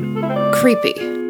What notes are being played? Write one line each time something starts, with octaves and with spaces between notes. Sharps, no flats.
A4
E4
C4
D5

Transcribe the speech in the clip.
Creepy.